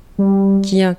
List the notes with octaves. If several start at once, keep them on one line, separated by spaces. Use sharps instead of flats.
G3